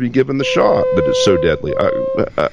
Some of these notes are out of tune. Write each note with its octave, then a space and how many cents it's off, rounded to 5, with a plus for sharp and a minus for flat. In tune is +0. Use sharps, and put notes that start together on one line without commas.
C5 -40
C5 +25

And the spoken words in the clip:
be given the shot that it's so deadly. I, uh,